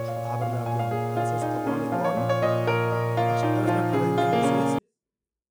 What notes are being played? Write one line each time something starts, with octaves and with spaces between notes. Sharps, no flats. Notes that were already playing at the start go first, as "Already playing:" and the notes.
Already playing: A#2 C#5
F5
A#2
G#5
A#2 F5
F5
A#2 G#5
F5
A#3 G#4
A#2 F4
A#2 D#4
A#3 C#4
F3 F4
C#5
A#2
C#5
A#2 D#5
A#2 A#4
A#2
A#3 F4
A#2 D#4
F3 F4
C#3 G#4
C#3 F4
A#3
C#3 C#4